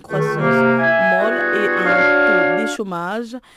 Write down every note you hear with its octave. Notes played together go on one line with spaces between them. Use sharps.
C#2 D#3 A3
C3 A#3
E5 G#5
G3 B3 D#4 F4 F#4 G#4
D4 F#4 C#5 F5